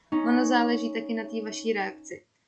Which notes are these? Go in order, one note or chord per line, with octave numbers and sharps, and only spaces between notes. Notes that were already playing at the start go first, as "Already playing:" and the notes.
C#4 D#4